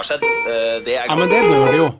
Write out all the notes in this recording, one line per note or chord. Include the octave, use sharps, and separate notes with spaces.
A#4
B4
A#4
G#4
G#4
B4